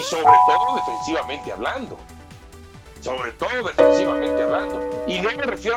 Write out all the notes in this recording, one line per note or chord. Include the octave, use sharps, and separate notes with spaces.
F#5 G#5 B5
D4 B4 C#5 D#5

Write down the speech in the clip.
sobre todo defensivamente hablando, sobre todo defensivamente hablando. Y no me refiero